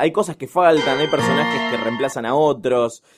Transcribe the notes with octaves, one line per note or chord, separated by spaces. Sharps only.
G4 A#4 B4 A5 G6 C7
A#2 F3 A#3 A5 A#5 C6 C#6 A6
E5